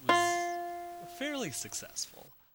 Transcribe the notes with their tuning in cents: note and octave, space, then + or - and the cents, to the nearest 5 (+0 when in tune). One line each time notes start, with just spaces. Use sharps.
F4 -5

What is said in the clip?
was fairly successful.